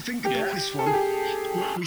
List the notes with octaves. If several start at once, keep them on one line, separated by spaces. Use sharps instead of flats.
G4
A4
G#4
G4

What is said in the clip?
think about Yeah. this one. We